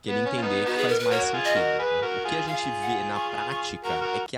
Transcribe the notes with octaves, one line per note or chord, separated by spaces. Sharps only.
B3
C#4
F4
B3 D#4
B3 D#4 F#4
G#4
A#4
B4
F#4 A#4 C#5
F4 G#4
D#5
F#4 A#4
G#4 B4
F#4 A#4
F4 G#4
F4 G#4 F5
F#5
C#6
C#6
F#4 A#4 A#5
F#4 A#4